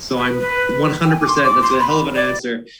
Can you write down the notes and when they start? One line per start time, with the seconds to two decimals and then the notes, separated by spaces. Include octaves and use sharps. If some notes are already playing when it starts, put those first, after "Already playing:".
0.17 B4
0.40 B4
1.04 G5
1.10 G#5
1.21 D6
1.28 C6
1.45 D6
1.63 C6
1.80 B5
2.15 D5